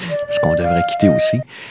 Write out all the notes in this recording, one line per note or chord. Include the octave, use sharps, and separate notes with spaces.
D5
D5
F5
D#5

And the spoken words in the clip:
ce qu'on devrait quitter aussi.